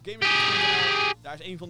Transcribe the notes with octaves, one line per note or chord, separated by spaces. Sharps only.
G4 G#4